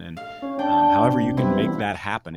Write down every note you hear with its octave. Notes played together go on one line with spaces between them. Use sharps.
F5
C#4
D4 G5
C3
G3 B3 C4 E4
E3